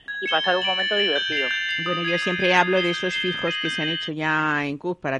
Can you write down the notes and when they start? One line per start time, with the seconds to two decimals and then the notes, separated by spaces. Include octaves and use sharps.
0.08 G#6
0.26 C#7 E7 G7
0.44 A6
0.62 D7 F#7
0.80 A6
0.97 D7 F#7
1.16 G6
1.32 C7 F7
1.51 G6
1.69 C7 F7
1.86 D#6
2.04 G#6 C7 D#7
2.22 D#6
2.40 G#6 C7 D#7
2.58 G6
2.76 C7 E7 G7
2.94 G6
3.11 C7 E7 G7
3.29 G6
3.47 A#6 D#7 F#7
3.65 G6
3.83 A#6 D#7 F#7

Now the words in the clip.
y pasar un momento divertido. Bueno, yo siempre hablo de esos fijos que se han hecho ya en Cook para